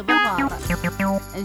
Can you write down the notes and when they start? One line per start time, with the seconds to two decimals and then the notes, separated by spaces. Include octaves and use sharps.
0.09 D#4 G#4
0.38 C#4
0.70 F3
0.84 F3
1.00 G3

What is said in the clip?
ظفار. إن